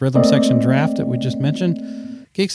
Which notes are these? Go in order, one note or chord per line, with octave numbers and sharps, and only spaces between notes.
A3 A#3 C4 D5 D#5